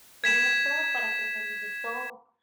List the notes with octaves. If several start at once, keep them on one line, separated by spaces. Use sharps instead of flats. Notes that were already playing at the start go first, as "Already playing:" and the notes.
G#6 B6 E7